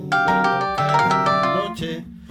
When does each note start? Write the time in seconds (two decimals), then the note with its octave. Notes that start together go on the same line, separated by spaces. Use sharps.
0.12 G4 F5
0.28 A#4
0.44 G4
0.61 D5
0.78 G4 E5
0.89 E5
0.94 A#4 F5
1.10 G4 E5
1.26 D5
1.43 F4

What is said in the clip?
Y cuando cae la noche,